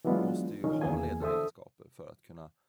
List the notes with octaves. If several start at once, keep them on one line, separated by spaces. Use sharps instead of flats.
E3 F#3 G#3 B3 D4 F4
D#3 F3 C#4
E2 E3 A#3 G#4 G#5
D3 A4 C5 E5 D#6